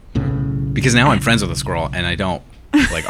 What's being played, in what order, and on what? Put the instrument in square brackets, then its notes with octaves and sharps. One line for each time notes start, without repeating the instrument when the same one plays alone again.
[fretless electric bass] B1 A2 C#3